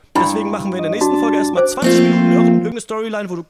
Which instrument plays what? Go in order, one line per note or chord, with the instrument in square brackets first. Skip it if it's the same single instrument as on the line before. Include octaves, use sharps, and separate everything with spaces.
[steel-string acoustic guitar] G2 [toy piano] D4 E4 B5
[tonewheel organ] D#5
[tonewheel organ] D4 A5 [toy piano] F#4
[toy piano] C5 [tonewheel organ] D6
[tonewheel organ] F3 A#3 [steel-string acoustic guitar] A3 C4 F4